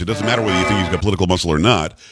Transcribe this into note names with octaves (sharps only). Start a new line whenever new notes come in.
D3
A#2
C3
A#2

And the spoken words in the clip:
It doesn't matter whether you think he's got political muscle or not.